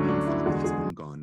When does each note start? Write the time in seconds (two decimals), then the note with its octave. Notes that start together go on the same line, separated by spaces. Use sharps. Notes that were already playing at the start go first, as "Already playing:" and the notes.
Already playing: D2 D3 F#3 A3 C#4
0.09 D4
0.27 E4
0.46 E2 D3 G#3 F#4
0.64 G#4